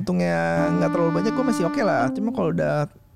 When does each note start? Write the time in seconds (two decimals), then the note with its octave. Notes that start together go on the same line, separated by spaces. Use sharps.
0.57 E3 D4
2.00 C4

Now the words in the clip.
untungnya nggak terlalu banyak gue masih oke lah cuma kalau udah